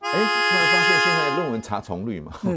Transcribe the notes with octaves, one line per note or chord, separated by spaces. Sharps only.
F4 G#4